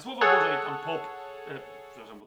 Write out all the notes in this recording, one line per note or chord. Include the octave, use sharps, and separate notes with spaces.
G#4 A4 C#5 F#5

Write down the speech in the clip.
Słowo Boże i tam pop, e, przepraszam, bo